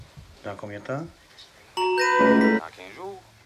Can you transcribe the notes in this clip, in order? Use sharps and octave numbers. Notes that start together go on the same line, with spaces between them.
F#4 A#5 F#7
B4 G6 A#6 D#7
C#2 G#3 A3 F4
E4 A4 B6